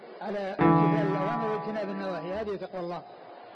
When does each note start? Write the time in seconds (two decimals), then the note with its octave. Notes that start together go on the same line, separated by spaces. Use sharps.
0.59 D3 E3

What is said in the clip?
على امتثال الأوامر واجتناب النواهي. هذه تقوى الله.